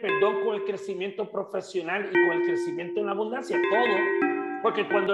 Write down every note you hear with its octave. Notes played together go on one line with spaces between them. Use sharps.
G4
F4
F4
G4
F4
G4
F4
D4
F4